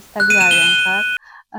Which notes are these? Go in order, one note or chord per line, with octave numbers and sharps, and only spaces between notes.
F#6
D#7
E7
G7